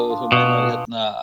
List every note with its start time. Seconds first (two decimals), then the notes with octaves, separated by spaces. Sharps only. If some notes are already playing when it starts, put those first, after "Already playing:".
Already playing: D4 G#4
0.10 F4
0.32 B2